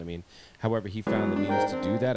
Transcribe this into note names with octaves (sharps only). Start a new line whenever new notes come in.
E3 F#3 G#3 B3
D4
G#2 D4 A#4 G5
C4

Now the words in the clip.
I mean, however he found the means to do that.